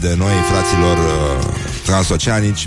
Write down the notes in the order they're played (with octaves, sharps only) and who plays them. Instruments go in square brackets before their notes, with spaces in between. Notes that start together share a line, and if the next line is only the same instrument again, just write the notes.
[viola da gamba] F4 G4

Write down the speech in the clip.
de noi, fraților uh, transoceanici